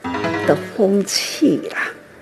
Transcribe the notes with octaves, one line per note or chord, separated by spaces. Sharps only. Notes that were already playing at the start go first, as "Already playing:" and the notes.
F2
G#2
E3
G#2
F#3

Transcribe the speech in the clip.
的风气啦